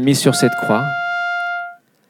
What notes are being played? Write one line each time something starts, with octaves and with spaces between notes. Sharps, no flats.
F5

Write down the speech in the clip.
mis sur cette croix,